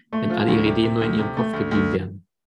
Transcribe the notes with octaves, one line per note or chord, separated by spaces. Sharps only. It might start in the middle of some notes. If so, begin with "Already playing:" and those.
A3
F3
D2
C3
C3
D2
C3
A3
D2
D2